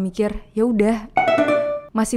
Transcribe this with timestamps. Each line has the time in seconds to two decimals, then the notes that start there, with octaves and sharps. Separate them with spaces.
1.17 F#5
1.28 E5
1.38 D4
1.48 D5